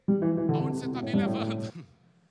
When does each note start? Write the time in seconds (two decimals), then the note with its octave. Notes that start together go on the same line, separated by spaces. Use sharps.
0.08 G3
0.22 E3
0.37 E3
0.49 D3
0.59 C3
0.70 C3
0.81 C3
0.93 B2
1.03 A2
1.14 G2
1.26 A2